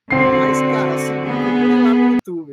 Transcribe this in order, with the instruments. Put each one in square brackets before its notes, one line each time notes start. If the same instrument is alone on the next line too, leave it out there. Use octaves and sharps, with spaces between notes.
[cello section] D3 F#4 [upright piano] C4 C7
[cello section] B3 G#4